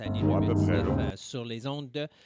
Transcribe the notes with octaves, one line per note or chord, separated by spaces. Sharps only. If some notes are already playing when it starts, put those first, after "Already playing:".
G1
G2 D#3 G#3
G1
G2 D#3 G#3
D#2
C#3 G#3 C4